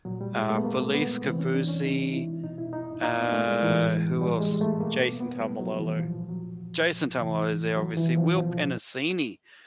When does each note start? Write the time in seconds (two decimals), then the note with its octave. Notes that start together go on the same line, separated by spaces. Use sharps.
0.05 A#2 F#3
0.21 G3
0.35 G#3
0.50 A3
0.59 B3
0.65 A#3
0.94 B3
1.24 C3 E3 C4
1.39 C#4
1.54 D4
1.69 C#4
1.83 D#4
2.13 E4
2.43 B2 D#4
2.58 E4
2.73 D#4
3.03 D#4
3.18 B3
3.32 A3
3.47 G#3
3.62 A2 E3
4.21 G3
4.40 G#3
4.61 A3
4.80 B2 A#3
5.01 B3
5.20 B3
5.40 G3
5.60 F#3
5.73 F3
5.79 E3
5.99 A#2 F3
6.29 F#3
7.18 C3 E3
7.77 F#3
7.97 E3
8.17 F3
8.37 B2 F3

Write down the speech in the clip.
uh, Felise Kaufusi, uh, who else? Jason Taumalolo. Jason Taumalolo is there, obviously. Will Penisini,